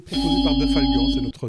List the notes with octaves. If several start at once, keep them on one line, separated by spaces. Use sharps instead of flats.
G1 C4 C#4 G#5